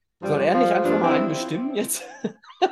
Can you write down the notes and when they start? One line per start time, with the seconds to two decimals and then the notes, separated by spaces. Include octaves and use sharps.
0.22 G2 F3 G3
0.53 F3
0.83 G2 F3 B3 D4
1.04 C4 E4